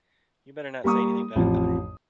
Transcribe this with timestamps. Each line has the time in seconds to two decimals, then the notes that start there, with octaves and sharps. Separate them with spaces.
0.84 G3 A#3 A#5 C#6 D#6
1.36 A1 F2 F3